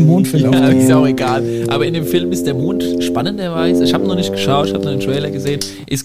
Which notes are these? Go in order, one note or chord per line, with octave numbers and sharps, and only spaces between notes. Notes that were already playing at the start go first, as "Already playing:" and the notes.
Already playing: C3
C3
A#2
F2
F2
G2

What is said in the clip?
Mond fällt Ja, auf die ist ja auch egal. Aber in dem Film ist der Mond spannenderweise, ich habe noch nicht geschaut, ich habe nur den Trailer gesehen, ist